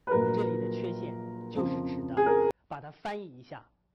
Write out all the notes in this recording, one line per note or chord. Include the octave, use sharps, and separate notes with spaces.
B4
A#1 A#2 F#3 A#4
F2 C#3 F3
G#4
A#4